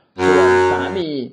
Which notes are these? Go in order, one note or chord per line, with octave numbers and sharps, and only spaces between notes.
F#2